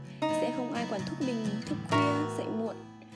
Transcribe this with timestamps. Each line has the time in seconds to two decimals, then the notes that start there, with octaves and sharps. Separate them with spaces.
0.22 D#4
1.92 F#4 A#4 E5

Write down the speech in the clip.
Sẽ không ai quản thúc mình thức khuya, dậy muộn.